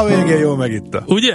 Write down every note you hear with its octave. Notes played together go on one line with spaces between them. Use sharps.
C#3 F#3 A#3 D4 F4 C#5